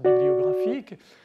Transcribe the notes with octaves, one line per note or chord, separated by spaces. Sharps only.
F#4 D5